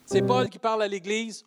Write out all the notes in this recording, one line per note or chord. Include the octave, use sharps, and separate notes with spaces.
B2 G3 C4 G4